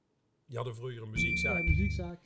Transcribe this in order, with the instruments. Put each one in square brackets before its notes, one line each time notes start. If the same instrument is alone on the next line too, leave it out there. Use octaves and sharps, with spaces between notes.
[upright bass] D#2 F3 [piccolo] D7
[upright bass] D2 G2